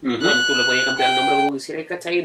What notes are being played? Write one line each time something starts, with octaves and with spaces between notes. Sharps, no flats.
F#6
G5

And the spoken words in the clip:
Bueno, tú le podías cambiar el nombre como quisieras, ¿cachai?